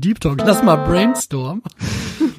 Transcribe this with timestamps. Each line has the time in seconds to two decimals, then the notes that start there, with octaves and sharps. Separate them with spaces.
0.38 E3 A3 B3
0.53 C4
0.96 B3 E5 A#5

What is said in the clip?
Deep Talk. Lass mal brainstorm.